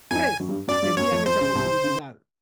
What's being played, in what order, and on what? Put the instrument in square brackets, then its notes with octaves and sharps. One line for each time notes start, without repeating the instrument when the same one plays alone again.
[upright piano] F2 F3 [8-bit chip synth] G#5
[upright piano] F#2 F#3
G2 G3
[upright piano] F#2 F#3 [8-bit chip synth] D5
[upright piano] G2 G3
[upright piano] F#2 F#3 [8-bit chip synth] C#5
[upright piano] F2 F3
[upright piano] F2 F3 [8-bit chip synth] C5
[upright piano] C#2 C#3
C2 C3
C#3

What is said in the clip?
Tres tenían esa posibilidad,